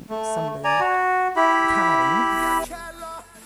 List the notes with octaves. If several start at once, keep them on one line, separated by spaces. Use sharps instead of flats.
A3
D5 G#5 A#5
F#4
E4 G4 B5